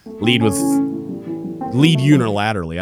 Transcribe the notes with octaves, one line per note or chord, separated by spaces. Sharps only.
A3
C#3 C4
A3 C#4
E3
A2
A2
G3
E3
G3
A#3 C4
F#3 B3
F#3 A3
D#3 F3